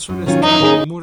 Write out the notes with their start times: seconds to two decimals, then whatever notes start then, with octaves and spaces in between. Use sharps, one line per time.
0.09 F#2
0.26 D#3 F#3 C#4 F4
0.43 F#2 D#4
0.60 D#3 A#3 C#4 G#4